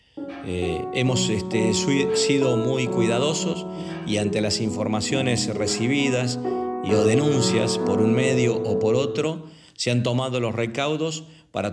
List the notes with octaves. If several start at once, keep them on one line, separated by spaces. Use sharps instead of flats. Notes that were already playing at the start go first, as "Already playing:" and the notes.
C#4
F#4
F#3
F#3
A3
E4
F#3
F#3
E3
G#3
B3
G#2
G#3
B3
F#4
A2
F#3
B3
A2
A2